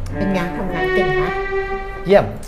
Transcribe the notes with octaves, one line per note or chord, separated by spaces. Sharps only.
D3
F#4
G4